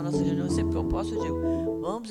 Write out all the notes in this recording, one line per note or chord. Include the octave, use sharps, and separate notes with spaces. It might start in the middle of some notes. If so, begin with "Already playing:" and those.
Already playing: D3
F#2 A4
E2
E2
A4
E2 B4
E4
E3
A4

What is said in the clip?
nossa reunião, sempre que eu posso, eu digo, vamos